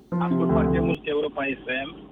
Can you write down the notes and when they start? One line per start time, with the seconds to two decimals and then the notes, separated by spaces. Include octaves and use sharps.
0.12 F3
0.30 C3
0.49 D2
0.67 D2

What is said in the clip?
ascult foarte mult Europa FM,